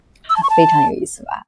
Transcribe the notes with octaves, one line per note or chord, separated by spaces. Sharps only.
E6
A5
C#6
A5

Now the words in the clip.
非常有意思吧？